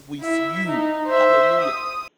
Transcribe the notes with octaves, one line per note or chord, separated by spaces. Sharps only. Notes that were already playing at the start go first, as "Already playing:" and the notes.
E4 E5
D#4
C5 E5
D#6